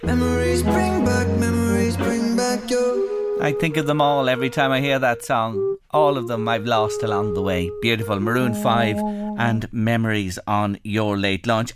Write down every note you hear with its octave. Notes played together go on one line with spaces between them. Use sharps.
A#4
G#4
F4
G#3
G#3
F3
G3
F3
G3
G#3
G3
G#3
A#3
A#3
G4
G#4
A#4
G4
G4
F4
A#4
G#4
A#4
G#4
A#4
F4
G#3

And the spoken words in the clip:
Memories bring back, memories bring back your. I think of them all every time I hear that song all of them I've lost along the way. Beautiful. Maroon 5 and memories on your late lunch.